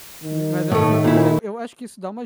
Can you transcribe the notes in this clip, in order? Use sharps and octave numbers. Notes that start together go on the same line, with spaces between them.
D#3
A2 D#3 A3
A#2 E4